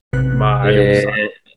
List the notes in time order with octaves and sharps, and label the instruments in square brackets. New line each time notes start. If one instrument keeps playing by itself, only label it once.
[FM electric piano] A1 C3 B4 F#6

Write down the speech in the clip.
מה, אין לי אה, מושג.